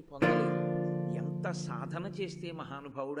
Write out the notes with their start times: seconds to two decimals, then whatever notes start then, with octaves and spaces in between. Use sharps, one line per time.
0.22 D3 F3 A#3 D4 F4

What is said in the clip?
పొందలేదు. ఎంత సాధన చేస్తే మహానుభావుడు